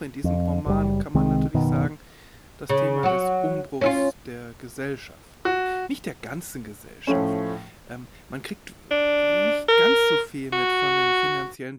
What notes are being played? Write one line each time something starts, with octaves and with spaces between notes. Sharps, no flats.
F2
F#1 G3
C2 D#3 G#3 C4
F#1 B2 D#3
C#3
F#3 F#4
C#4 E4 F4
F#4
A2 F3 A3 C#4
D4
A#4
F#4